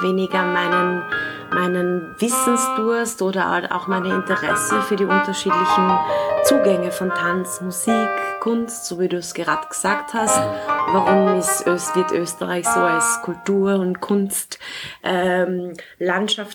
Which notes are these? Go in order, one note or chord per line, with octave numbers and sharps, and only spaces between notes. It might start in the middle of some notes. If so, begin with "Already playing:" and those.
Already playing: D6 F6
D4
D#6 G6
F6 G#6
D#6 G6
C4
C6
D6
A#3 D#6
F6
G#3 D#6 G6
G#3 F6 G#6
F6
G#3 D#6 G6
C4 D6 F6
D4
D#4 C6 D#6
G#5 C6
G5 A#5
D5
D#5
D5
C5 D#5
F4
G4 D5 F5
D#4
D4
G#5
C4 D#5 G5
D4 D6
C6
A#5
G#5
D4 D#5 G5
G#4
G4
F4
D#4
A#3 F5 G#5